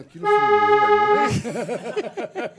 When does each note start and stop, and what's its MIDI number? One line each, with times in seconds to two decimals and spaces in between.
0.24 1.27 68